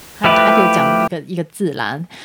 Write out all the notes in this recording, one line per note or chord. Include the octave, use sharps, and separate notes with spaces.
F3 A3 E4 G4 B4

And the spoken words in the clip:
他他就讲一个一个字啦，